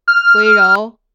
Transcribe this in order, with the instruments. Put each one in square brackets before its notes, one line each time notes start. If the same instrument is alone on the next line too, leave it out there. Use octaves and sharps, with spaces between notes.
[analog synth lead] F6